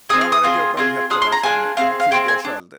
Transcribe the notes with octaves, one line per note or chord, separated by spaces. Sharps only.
C4 D#4 G#4 D#6
F6
D#6
C4 F4 G#4
C4 F4 G#4
D4 F4 G#4 D#6
C6
A#5
D4 F4 G#4 G#5
C4 F4 G#4 F5
F5
C4 F4 G#4 G5
G#5
D4